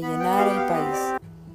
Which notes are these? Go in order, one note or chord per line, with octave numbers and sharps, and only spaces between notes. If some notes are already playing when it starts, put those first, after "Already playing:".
B3 B5
G5
G4 F5
G5
F5
C4 D#5
D5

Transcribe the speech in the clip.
llenar el país.